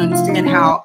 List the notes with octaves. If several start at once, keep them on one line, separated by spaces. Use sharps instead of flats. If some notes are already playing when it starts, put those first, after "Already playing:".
Already playing: C3 F3 A3 D4 E4
F4
D#4
C#4